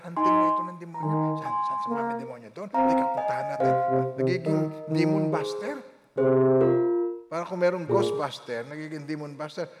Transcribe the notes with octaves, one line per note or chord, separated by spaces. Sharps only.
D#4 G#5 C6
A#5
D#3 G#5 C6
G#5 C6
A#3
C4 F5 A#5
D#5 G#5
C3 C5 F5
C3
C3
D#3 A#4 D#5
D#3
G#4 C5
C3 G#4 C5
F4 A#4
A#2 G#4